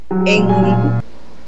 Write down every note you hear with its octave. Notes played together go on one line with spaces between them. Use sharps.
F#3
A#2
G#5
A#2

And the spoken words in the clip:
en